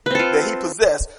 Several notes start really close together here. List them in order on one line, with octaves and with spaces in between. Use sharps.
B4 C4 A4 F4